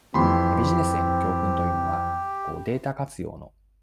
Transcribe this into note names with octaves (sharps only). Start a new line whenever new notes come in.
F2 E3 C4 G4 B5 C6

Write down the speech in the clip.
でビジネスへの教訓というのは、こうデータ活用の